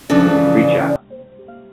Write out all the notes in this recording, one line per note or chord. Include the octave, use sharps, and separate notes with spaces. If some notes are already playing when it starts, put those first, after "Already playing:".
C#2 C#3 E3 F3 D4 A4 D5